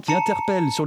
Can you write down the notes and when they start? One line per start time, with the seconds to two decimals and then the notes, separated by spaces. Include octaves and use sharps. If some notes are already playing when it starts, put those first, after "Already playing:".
0.08 A5 A#5 C#7